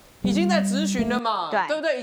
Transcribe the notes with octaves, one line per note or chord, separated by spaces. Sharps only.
G3
A3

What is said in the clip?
已经在咨询了嘛，对对不对？